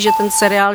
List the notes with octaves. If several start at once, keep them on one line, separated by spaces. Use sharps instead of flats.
A5